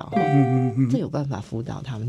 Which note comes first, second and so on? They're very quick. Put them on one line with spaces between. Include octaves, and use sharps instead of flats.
F5 G4 F#5